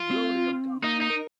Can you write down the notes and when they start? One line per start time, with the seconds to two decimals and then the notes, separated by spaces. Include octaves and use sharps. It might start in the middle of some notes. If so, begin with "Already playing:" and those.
Already playing: F4
0.11 C4
0.83 A#3 D#4
1.02 D#4
1.10 A#4